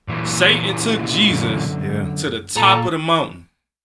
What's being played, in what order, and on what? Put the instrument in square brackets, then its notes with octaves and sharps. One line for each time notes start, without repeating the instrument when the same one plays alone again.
[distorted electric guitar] A#2 E3
[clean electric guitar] F#2 D3
[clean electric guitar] A#2 F4 A#5 [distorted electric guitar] A4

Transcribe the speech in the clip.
Satan took Jesus Yeah. to the top of the mountain